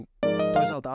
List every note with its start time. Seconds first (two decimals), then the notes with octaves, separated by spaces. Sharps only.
0.23 G#2 F3 G#3 D#4 A#4 D5
0.39 D#5
0.56 F5